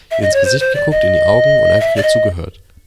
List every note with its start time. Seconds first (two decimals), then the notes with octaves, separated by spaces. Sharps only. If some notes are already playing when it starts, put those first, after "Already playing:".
0.11 E5
0.22 D#5
0.34 C#5
0.45 C5
0.60 C5
0.75 D5
0.91 D#5
1.80 E5
1.96 D5
2.03 D#5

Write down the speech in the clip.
ihr ins Gesicht geguckt, in die Augen und einfach ihr zugehört.